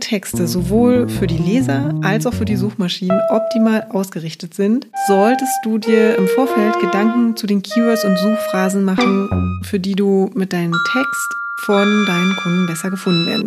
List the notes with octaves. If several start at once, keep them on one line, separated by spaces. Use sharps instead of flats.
A#2
C2
G#2
A2
B1
F3
B2
D#3
F#2
B2
E5
G5
A#4
F4
D#5
B3 G4 D6 D#6
F#2
D6 F6
D6 E6 G#6
E6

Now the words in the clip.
Texte sowohl für die Leser als auch für die Suchmaschinen optimal ausgerichtet sind, solltest du dir im Vorfeld Gedanken zu den Keywords und Suchphrasen machen, für die du mit deinem Text von deinen Kunden besser gefunden werden